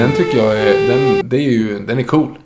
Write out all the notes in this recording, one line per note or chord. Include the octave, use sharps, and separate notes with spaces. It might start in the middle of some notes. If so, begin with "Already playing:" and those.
Already playing: A4
G4